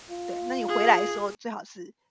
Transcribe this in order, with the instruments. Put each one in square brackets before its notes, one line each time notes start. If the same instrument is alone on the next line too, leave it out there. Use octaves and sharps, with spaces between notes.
[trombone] F4
[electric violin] G#4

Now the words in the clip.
对，那你回来的时候最好是。